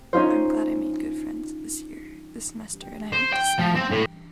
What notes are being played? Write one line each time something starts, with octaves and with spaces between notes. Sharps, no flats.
C#4 D#4 F4 C5
C5
G5
F3
C4
A2